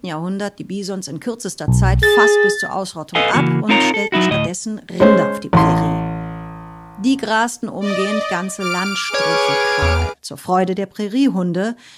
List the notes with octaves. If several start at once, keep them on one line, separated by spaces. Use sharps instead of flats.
B1
G#4 A6
A4 B4 D#5 F5 G#5
C#3 E3 A#3 F#4
C4 D#4 F4 A#4 C#5 A#5
A4
F#3 D#4 E4 F#4
D2 A2 D#5
G#3 C#4 C5
A1 C6
D5 D#5
D6 F6 D7
G#4 B4 C#5
E2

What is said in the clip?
Jahrhundert die Bisons in kürzester Zeit fast bis zur Ausrottung ab und stellten stattdessen Rinder auf die Prärie. Die grasten umgehend ganze Landstriche kahl, zur Freude der Präriehunde,